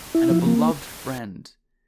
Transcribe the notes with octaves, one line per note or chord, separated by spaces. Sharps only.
E4
F3
A#3